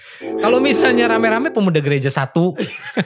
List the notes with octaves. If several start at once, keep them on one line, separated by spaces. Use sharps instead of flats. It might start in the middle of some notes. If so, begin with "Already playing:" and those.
A2 C4 E4 F#4 G4 A4